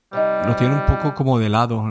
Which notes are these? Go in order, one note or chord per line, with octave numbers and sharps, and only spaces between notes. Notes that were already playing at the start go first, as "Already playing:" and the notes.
C3 F3 G3 D#4